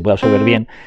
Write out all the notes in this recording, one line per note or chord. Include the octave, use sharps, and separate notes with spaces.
C4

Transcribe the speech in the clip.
pueda absorber bien